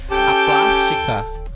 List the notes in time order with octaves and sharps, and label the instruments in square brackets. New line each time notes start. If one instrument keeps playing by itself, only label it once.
[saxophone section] C#4 G4 [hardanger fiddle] A4 G5